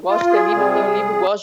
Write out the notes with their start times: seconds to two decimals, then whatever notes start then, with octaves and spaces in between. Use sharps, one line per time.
0.08 F4
0.30 G#4
0.53 C3 G3